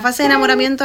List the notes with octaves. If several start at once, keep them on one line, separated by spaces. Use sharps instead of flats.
G#4